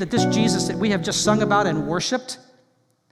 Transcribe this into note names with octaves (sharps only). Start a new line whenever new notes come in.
B2 F#3 D4 F#4 F#5
E3
C#3 G#3 F4